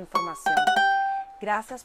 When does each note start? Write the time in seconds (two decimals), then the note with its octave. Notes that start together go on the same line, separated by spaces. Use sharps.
0.15 C#6
0.46 G5
0.57 F#5
0.67 F#5
0.76 G5